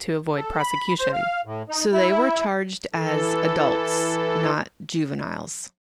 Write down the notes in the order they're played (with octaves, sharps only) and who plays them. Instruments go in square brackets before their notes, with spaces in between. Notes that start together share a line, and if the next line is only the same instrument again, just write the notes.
[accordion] A4
B5
C5
F5
A2
D#4
E4
[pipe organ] E3 A4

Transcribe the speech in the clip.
to avoid prosecution. So they were charged as adults, not juveniles.